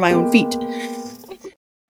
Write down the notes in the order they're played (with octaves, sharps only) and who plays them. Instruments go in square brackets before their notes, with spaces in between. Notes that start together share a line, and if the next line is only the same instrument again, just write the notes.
[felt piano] G#3 A#3 B3 G4 G#4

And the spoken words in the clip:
my own feet.